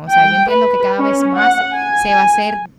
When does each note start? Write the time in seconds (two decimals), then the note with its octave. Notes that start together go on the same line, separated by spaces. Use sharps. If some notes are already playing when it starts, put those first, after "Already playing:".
0.10 G5
0.51 B4
1.00 C#4
1.37 F#5
1.75 G#5